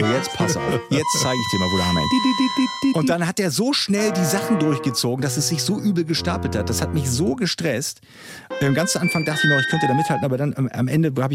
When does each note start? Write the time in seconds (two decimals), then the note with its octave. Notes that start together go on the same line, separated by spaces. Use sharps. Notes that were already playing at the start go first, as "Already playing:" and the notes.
0.01 D4 E4 F#4
0.13 C4 A#4
0.25 G5
0.40 A#4 B4
0.55 F3 A#3
1.03 B5 C6
3.97 A#2 D#3 E5 C#6
5.16 B2
6.14 F2
8.50 C5
9.03 D7
9.32 G6 A#6
9.74 G#5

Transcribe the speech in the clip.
So, jetzt pass auf. Jetzt zeige ich dir mal, wo der Hammer hängt. Und dann hat er so schnell die Sachen durchgezogen, dass es sich so übel gestapelt hat. Das hat mich so gestresst. Im ganzen Anfang dachte ich noch, ich könnte da mithalten, aber dann am, Ende habe